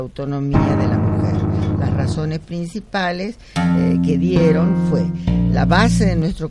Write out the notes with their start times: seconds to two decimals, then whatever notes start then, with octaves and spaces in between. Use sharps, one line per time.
0.54 F1 G#2 D#3
3.56 F2
4.36 D#3 F3
5.27 A#1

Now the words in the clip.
autonomía de la mujer. Las razones principales eh, que dieron fue la base de nuestro